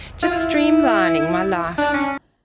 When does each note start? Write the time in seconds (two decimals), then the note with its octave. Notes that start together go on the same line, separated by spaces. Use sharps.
0.23 F4
0.31 E4
1.78 D4
1.94 C#4